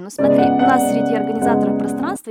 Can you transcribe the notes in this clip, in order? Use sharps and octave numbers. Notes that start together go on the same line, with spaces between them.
C#3 G#3 B3 D5
F#5
F#5
C#3 G#3 B3
C#3 G#3 B3 F#5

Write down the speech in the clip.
ну смотри, у нас среди организаторов пространства